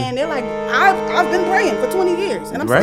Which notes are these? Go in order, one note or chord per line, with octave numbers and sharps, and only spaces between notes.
D#3 G#3 D#4 A4